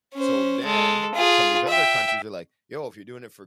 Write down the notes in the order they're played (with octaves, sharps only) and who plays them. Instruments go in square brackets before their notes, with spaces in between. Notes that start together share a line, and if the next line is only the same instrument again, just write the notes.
[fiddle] C#4 C5
G#3 A4
F4 G#4
E5 G5